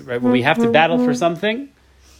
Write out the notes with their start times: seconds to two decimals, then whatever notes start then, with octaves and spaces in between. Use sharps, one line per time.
0.22 B3
0.56 A#3
0.90 B3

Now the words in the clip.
Right? When we have to battle for something,